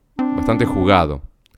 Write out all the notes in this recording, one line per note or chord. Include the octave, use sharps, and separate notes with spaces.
C4 D4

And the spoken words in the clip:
bastante jugado.